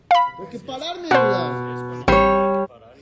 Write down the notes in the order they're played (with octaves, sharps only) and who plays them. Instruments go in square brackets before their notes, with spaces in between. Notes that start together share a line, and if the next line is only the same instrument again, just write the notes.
[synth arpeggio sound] F5 B5
[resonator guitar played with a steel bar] B2 [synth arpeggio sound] F#4 C5
[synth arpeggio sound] A1 C4 C7 [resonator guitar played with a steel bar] G3 C#5